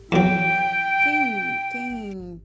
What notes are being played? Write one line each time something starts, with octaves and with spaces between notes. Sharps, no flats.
E2 F#3 G5